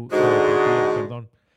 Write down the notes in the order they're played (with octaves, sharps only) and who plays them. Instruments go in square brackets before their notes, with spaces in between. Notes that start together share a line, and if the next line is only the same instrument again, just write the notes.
[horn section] G#2 D3 G#3 [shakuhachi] F#4